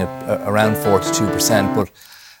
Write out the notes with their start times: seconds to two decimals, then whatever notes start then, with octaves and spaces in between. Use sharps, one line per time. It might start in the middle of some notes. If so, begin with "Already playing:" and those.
Already playing: C3 C4
0.62 D3 D4
0.84 E3 E4
1.06 E3 E4
1.27 D3 D4
1.49 C3 C4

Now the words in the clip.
at uh, around 42%. But